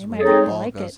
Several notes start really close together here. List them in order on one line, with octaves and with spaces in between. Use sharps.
A4 G#4 C#5 D#4 C4